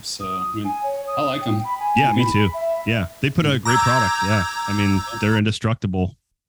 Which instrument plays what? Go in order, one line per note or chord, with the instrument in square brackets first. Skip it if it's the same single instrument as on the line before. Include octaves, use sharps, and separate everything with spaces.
[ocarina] D#6
G#5
C#5
D#6
G5
B5
G#5
B5
E5
[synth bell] A#5 D6 E6 G6 G#6